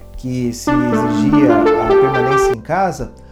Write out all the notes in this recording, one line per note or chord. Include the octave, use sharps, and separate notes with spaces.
D4
A3
D4
F4
A4
G4
G4
G4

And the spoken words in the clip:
que se exigia a permanência em casa,